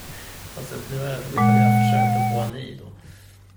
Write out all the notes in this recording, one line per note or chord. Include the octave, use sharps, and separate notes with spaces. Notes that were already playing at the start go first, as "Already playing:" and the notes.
A#2 G#3 F#5